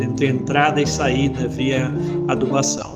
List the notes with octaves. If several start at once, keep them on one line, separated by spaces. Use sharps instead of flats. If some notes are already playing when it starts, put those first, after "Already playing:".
Already playing: A2
C3
G3
D#3
G3
D#2
D#3
C3
D#3
D4
D3
F3
F4
A3
D4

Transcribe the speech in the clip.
entre entrada e saída via adubação.